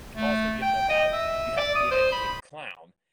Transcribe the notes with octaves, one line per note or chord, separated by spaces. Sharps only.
A3
G5
D#5
E5
D5
D#6
C5
B5